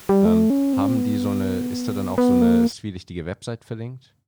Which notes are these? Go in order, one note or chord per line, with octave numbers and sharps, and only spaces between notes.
G3
A3
C#4
C4
C#4
C4
B3
B3
A#3